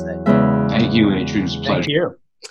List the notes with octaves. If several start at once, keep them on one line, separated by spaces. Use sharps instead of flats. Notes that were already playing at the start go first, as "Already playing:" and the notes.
Already playing: E2 F#3 C#5
E2 C#3 G#3 B3 E5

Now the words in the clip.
today. Thank you, Adrian. It's a pleasure. Thank you.